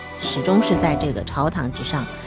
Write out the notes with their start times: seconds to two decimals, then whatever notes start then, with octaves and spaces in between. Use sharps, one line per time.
0.24 C#3 G4
0.36 B4
0.47 G3 D4 C#5
0.59 E5
0.71 C#3 F#5